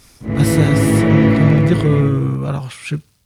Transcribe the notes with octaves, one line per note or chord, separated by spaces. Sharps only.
G#1 D2 A2 C#3 E3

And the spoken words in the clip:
bah, sa- son- comment dire, euh, alors je sais